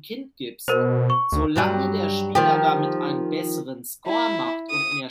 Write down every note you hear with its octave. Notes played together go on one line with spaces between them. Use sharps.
B2 A#4 C5
C#6
D2
G2 F#3 G3
D#3 F3 G4
E4
D#6